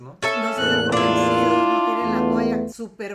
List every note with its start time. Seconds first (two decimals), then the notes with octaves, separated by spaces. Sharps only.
0.22 C#4 A4 E5
0.58 E2 A2 A#3 F#6
0.92 D4 E4 F4
2.04 E2 A3 B3